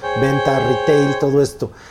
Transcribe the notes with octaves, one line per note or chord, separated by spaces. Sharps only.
G#4 C5 C#5 G5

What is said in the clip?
venta, retail, todo esto.